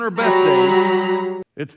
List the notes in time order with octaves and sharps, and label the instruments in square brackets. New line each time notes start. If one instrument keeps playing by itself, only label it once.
[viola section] F#3 G3 A#5 B5